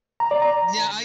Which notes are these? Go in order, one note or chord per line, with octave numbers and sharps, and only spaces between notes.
A#5
D5
A#5